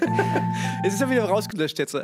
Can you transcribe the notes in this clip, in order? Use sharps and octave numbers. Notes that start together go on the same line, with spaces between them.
A#2 F3 A3 A5
G5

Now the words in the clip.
Es ist ja wieder rausgelöscht jetzt.